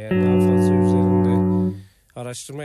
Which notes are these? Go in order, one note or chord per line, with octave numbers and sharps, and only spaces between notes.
G2 F#3